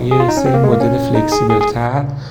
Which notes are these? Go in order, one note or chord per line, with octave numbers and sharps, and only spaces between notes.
G#4
F4
D#4
C#4
C4
A#3
G#3
A#3
C#4
D#4
G#4
G#4
G#4